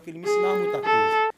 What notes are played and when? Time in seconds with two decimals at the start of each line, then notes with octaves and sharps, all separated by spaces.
0.25 G#4
0.85 A4